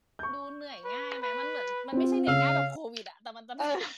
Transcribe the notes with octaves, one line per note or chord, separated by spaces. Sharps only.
C#6 G6
B4
B4
C4 F4
C#3 F5 E6